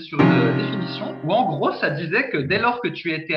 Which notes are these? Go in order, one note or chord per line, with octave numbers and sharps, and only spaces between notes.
C3 D#3 F3 C#4